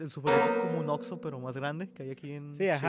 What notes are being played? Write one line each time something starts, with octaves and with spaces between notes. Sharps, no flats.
F#3 A#3 B3 D#4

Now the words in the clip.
El Superet es como un Oxxo, pero más grande, que hay aquí en Sí, ajá,